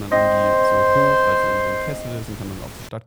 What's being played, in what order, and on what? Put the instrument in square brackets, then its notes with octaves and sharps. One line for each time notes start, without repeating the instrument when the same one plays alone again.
[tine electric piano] C4 D#5 [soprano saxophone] C5